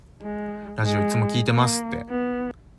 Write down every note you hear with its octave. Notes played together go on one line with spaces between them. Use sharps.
G#3
G#3
A#3
B3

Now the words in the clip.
ラジオいつも聞いてますって